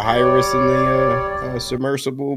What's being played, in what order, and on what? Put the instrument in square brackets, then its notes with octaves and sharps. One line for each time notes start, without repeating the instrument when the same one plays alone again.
[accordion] G3 C#5 D5